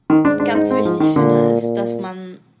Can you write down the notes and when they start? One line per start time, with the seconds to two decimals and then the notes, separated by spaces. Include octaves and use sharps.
0.10 D#3
0.24 G#2 D4
0.40 D4
0.55 D#4
0.70 C4
0.85 F3
1.00 D#3
1.15 A#2 D3
1.61 A#2